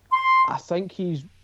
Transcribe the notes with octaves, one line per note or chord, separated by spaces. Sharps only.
C6